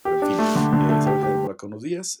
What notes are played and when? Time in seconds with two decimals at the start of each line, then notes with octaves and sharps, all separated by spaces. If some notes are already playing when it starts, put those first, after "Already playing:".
0.05 G4
0.22 D4
0.39 A3
0.55 D3
0.73 D3
0.89 A3
1.06 G4
1.23 G4